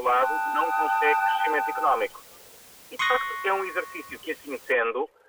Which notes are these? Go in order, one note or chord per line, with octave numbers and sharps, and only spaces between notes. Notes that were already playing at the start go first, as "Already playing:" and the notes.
G5 A5 D#6 F#6
C6 C#6 D#6 F#6 A#6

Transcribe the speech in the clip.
lado, não consegue crescimento económico. E, de facto, é um exercício que, assim sendo,